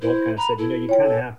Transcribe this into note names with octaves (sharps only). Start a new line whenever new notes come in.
E4 C5
A#5 B5
E4 A4
F4 C#5 G5
A4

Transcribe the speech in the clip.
both kind of said, you know, you kind of have